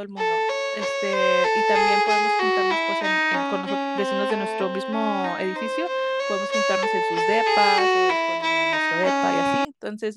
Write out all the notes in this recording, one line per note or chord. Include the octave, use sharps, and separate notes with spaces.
A4
C#5
C#5
C5
A4
G#4
G#4
F#4
E4
D#4
C#4
C#4
C4
A3
C4
C#4
D#4
C5
C5
C#5
C#5
A4
A4
G#4
F#4
E4
E4
D#4
C#4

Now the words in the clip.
el mundo este, y también podemos juntarnos pues en, con los vecinos de nuestro mismo edificio, podemos juntarnos en sus depas o pueden venir a nuestro depa y así, entonces